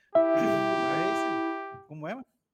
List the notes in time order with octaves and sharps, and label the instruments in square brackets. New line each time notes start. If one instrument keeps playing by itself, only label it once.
[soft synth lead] E4 [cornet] G4 [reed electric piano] E5